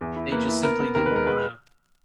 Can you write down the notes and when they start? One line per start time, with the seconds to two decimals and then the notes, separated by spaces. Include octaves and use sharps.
0.01 E2
0.16 E4
0.32 A#3 B4
0.49 E4
0.63 B3 A#4
0.80 B3
0.95 D#2 A#4
1.06 B4
1.11 G#3 A#4
1.26 G#3 B4